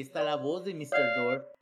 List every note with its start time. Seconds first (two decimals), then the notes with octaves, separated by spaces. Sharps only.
0.18 D5 C6
0.92 C#5 D5 F5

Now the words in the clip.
Está la voz de Mr. Door.